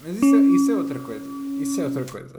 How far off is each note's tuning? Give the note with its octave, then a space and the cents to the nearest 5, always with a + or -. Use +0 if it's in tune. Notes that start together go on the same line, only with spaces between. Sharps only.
C#4 +0 D6 -45